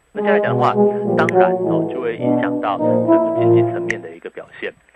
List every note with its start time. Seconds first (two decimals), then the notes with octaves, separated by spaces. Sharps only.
0.18 G#3
0.47 B2
0.75 G#3
1.04 A#2 F3 G3
1.34 F#3
1.63 A2 E3 G#3
2.20 B2 D4
2.78 A#2 F3 D#4
3.07 E4
3.37 A#2 F3 F4